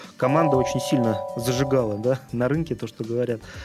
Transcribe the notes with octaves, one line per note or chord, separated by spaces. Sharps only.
C#5 D5 F#5 G5 B5